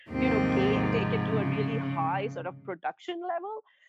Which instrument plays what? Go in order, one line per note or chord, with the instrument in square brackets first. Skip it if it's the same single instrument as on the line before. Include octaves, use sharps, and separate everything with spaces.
[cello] D#2 C4 [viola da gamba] G#2 C3 F3
[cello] C#3